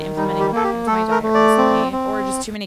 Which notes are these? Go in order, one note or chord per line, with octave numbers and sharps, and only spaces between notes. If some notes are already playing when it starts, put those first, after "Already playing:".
Already playing: D#3
G3 D#4
G4
A#3 A4
G4
A3 A4
A#4
A3
D5
C4
C4